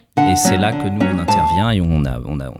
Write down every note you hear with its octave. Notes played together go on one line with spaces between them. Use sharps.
D3 F#5
F#3 C#4
D3
F#3 C#4
G#2 A5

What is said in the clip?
Et c'est là que nous, on intervient et on a,